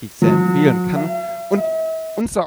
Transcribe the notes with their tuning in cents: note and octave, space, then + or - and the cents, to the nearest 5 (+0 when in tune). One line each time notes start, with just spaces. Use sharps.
F#3 -40
E5 +45
E5 -45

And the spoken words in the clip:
die ich sehr empfehlen kann. Und unser